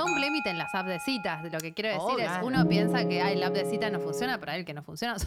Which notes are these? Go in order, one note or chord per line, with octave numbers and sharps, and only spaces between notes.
G#5 F6 D#7
C#3 E3 F3 D#4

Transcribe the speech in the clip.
don't blame it en las apps de citas. Lo que quiero decir Oh, es, claro. uno piensa que ay, la app de citas no funciona, pero el que no funciona